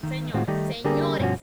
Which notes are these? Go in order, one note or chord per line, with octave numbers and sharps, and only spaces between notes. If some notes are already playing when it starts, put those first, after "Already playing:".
D#3
A2 D#3 G#3 C4 F4 F#4
D#3 G3 A3 D#4 G4
D3 G3 A#3 G4 G#4 A#4
G2 B2 F3 C#4 F#4